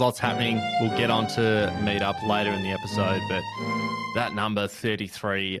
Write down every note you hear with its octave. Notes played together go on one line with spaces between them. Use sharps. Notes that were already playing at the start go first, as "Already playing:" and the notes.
A2 E3 G3 A#3 F#5
F5
D3 G3 C4 F#5
F2 C#3 E3 G#3 G5
G#2 F3 G#3 A5
G#2 D#3 G#3 B3 A#5
A2 E3 G3 A#3 C6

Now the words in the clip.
lots happening. We'll get on to meet up later in the episode, but that number 33